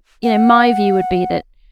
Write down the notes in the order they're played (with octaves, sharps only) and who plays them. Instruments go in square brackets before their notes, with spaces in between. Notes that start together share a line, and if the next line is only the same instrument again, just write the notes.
[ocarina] F#5